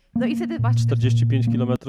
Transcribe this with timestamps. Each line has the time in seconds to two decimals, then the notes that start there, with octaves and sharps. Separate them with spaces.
0.16 A#3
0.59 A#2
1.03 A#2
1.47 A#3